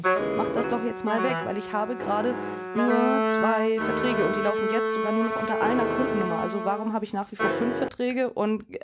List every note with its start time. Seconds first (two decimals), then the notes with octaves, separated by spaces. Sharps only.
0.04 F#3
0.16 D#2 C#3 E3 G#3
0.55 G#3
0.62 F#3
1.07 G#3
1.18 F#3
1.29 E3
1.40 F#3
1.97 G#2 E3
2.76 G#3
2.88 A3
3.78 D#2 D#3 A3
5.60 E2 C3 D#3
7.40 F#2 C#3 E3 A3
7.49 C4
7.58 A3